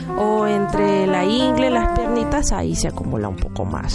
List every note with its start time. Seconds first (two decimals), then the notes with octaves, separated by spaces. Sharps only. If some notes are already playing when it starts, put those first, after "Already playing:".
0.09 F#4
0.41 F4
0.73 D#4
1.07 D4
1.39 D#4
1.71 F4
2.04 D4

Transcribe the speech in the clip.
o entre la ingle, las piernitas, ahí se acumula un poco más.